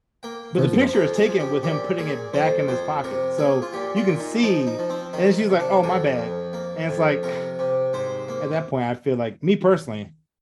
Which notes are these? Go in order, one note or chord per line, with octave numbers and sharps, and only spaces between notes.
A#3 G5
F3
C5
F2 A#4
G#4
F3
G4
A#2 G4
A#2 G#4
F2 C5
F2 C5
C3 A#4
A#3 G#4
F4
A#2 G4
F4
A#2
D#4
F3 D#4
D#4
F3
C4
D#3 D#4
C3
D4
F2 A#4
F2
A#3
F2
C3 A#4
C3
G#2 C5
A#3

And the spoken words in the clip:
But First the picture is taken with him putting it back in his pocket, so you can see. And then she's like, "Oh, my bad," and it's like, at that point, I feel like me personally,